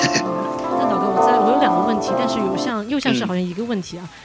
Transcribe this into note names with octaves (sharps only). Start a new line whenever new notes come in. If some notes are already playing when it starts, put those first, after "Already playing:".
Already playing: A2 F3 A3 C4 D4 F4
C3 F3 A3
E4
C3 E3 A3 F4
D4
B3
A3
D3 F3 A3 B3
A2 G3
C3 F3 A3 C4
D3